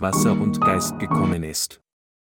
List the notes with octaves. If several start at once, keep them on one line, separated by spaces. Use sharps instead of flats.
D#3 G3 A#3 C#6
D#6
D#3 A#3 C#6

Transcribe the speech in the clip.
Wasser und Geist gekommen ist.